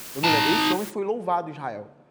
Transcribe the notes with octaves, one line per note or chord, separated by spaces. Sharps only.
D#4 A5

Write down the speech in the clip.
Eu não lembro. Esse homem foi louvado Israel,